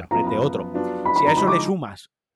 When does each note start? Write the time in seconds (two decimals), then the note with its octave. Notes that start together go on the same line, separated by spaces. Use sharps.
0.11 F#2 F3 B3 F4 B4 A#5
0.27 B5
0.74 F#3 B3 D4 F4
1.05 B5
1.16 B5
1.26 A#5
1.37 D3 F3 G#3 D#4 B5
1.47 D6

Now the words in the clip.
interprete otro. Si a eso le sumas